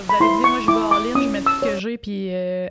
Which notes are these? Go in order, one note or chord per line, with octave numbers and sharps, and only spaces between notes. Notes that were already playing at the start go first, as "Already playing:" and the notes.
B5
E4 C6
C#6
E4 D6
D6
C#4 D#6
E6
C#5